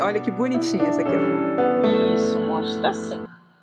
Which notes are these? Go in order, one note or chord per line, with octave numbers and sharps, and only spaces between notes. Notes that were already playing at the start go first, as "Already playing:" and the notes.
Already playing: B2 B3 D4
E4
D4
E3 G3 C#4 D4 A4
B3
A3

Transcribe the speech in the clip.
Olha que bonitinho esse aqui, ó. Isso, mostra assim.